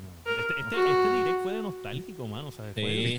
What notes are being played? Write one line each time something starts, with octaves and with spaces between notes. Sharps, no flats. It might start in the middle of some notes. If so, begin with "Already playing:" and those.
A#4
F#4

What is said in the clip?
no. Este, este, este direct fue de nostálgico, mano. O sea, fue,